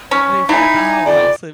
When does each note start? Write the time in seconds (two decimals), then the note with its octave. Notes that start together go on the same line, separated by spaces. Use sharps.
0.11 C#4
0.49 D#4 E4 G#5
1.06 F2 D5